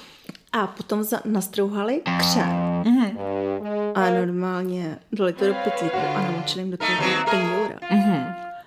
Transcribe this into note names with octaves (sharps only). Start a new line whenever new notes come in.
F2
G2
G#3
A#3
C4 B4 C#5 F5
D3 F4 F#4
A3 D#4 A#4
D#2 F#3 C4
A3 G#4 A#4
F4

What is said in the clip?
A potom za, nastrouhali křen. Mm-hmm. A normálně dali to do pytlíku a namočili jim do toho toho pinjoura. Mm-hmm.